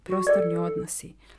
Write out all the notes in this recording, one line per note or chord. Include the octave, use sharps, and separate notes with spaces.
F#4
A4 D5 G#6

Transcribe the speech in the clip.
Prostorni odnosi,